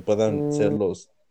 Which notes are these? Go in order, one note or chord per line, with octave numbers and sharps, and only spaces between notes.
D3